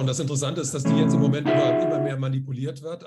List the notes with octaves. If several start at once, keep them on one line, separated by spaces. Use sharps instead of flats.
C3 E3 A3 C#4
D#4 F4 F#4 G#4 E5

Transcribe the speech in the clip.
Und das Interessante ist, dass die jetzt im Moment immer, immer mehr manipuliert wird.